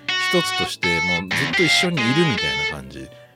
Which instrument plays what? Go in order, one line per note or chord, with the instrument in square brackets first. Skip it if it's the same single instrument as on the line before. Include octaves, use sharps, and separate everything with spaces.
[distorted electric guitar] F#4
A4
E2
G4 F5
G#3
A4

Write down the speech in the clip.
一つとしてもうずっと一緒にいるみたいな感じ